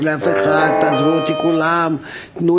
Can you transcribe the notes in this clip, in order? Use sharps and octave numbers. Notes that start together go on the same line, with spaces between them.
G2
E3 A3 C4 D#4
D#3 D#5